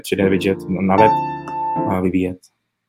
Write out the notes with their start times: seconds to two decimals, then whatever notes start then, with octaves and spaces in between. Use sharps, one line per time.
0.21 F2 D3 F3 A#3
0.98 D2 D3 F3 C4 E4 A5
1.76 D3 F3 C4 E4